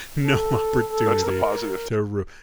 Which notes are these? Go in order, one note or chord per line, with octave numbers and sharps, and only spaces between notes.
A4
A4
A#4
A#4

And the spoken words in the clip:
No opportunity. that's the positive. to ru-